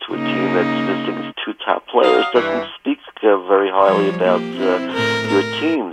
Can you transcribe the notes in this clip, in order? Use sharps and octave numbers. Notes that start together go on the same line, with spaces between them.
C#3 A#3 D#4
F#3 D#5 F5
G2 E3
F3 G3 C#5
A#3 G4
C4 E4
A2 A#4
A#4